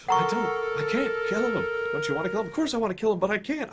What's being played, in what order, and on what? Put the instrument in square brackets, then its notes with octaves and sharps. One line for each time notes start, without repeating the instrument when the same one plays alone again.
[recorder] A4 [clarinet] A#4 [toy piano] F#5 A#5 C#6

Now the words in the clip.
I don't. I can't kill him. Don't you want to kill him? Of course I want to kill him, but I can't.